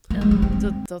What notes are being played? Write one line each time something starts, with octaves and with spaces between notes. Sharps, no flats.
A#3
G#3
G3
C4
C4